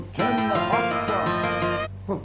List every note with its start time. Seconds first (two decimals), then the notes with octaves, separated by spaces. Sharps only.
0.19 A2 G5
0.38 A2
0.55 F3 F5
0.72 A#3
0.91 A2 D#5
1.08 A2
1.26 F3
1.43 A#3
1.62 F3